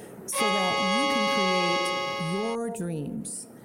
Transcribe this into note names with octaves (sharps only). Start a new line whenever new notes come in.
G#4 C#5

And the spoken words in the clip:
So that you can create your dreams